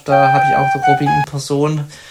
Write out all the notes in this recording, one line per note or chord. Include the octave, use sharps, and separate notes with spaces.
G5
F#5
G#5